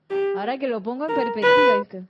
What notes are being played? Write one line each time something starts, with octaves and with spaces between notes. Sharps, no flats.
G4
A#4
B4